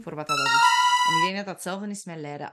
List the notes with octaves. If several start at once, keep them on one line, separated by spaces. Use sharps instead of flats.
E6
F6
A#5
F6
B5